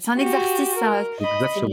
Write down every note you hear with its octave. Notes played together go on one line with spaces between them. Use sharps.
F#4 G4
A#4
D#5 B5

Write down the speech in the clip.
C'est un exercice, ça. Exactement.